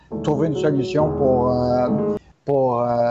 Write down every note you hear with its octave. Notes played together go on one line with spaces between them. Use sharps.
E1 E2 D#3 A3
G#3
F#3
F#3
E1 E2 D#3 G#3
A1 G#2 D#3 A3
G#3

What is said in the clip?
trouver une solution pour, pour,